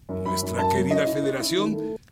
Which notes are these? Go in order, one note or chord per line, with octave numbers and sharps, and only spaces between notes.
F#2
F#2 B5
F#2
F#2 A5
F#3
C#4 D#5
E4
C#4
E4
D#3
A3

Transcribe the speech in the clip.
nuestra querida federación,